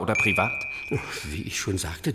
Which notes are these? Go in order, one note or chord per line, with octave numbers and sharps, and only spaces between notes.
D7 D#7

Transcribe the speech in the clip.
oder privat? Wie ich schon sagte,